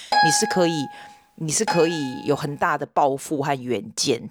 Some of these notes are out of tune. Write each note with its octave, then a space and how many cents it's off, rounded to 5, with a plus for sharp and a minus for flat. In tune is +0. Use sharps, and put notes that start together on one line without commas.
G#5 -5
G#5 +25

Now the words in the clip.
你是可以，你是可以有很大的抱负和远见。